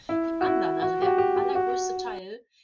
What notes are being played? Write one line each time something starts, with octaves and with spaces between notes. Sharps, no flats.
E4
F#4
E4
F#4
G4
F#4
G4
G4
F#4